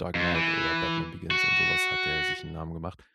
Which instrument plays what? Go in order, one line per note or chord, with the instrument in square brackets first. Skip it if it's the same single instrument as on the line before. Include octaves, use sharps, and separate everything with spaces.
[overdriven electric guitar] F2
E3
F#4